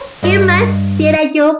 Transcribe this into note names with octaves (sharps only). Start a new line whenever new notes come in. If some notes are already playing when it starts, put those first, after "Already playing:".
G2 D#5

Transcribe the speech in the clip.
¿Qué más quisiera yo?